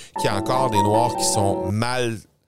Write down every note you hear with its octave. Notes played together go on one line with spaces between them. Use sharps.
F#3 A5
A2
F#3
A2 A5
F#3 A#5
A2
A5
F#3
F#3 G5
A2 G5
F#3